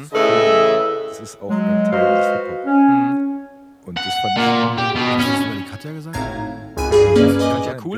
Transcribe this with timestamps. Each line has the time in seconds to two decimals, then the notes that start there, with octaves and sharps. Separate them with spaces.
0.13 A2 C#3 A4 B4 D#5 E5
1.49 F#3 G#3
1.92 F4 F#4 B4 C5 D#5 F5
2.66 C#4
3.97 F#5
4.36 A#2
4.78 G4
4.95 B2
5.19 C#4
6.13 G#1 A2 F5 A#5 G#6
6.77 G#1 C#2 G#5 B5 F#6 D#7
6.91 G2 G#4 B5
7.16 A#3 C#4 B4 D5
7.39 B4 D#5 G#5 D6